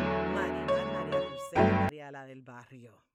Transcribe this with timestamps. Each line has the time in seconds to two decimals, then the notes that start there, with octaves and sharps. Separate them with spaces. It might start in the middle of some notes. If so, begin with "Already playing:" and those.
Already playing: E2 D3 F#3 A3 C#5
0.68 C#5
1.12 C#5
1.55 G1 G2 F#3 A3 G5